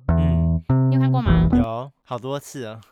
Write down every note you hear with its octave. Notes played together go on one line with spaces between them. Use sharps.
E2
C3
F1 A#1 A#2 E3
E1 B3